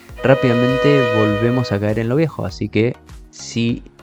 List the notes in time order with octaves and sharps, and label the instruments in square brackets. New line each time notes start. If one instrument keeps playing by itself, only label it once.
[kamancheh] B4 D#5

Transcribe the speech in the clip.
rápidamente volvemos a caer en lo viejo. Así que